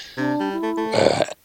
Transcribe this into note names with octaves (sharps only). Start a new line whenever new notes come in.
C3 D4
G3
E4
A3
A3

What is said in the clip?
Uh,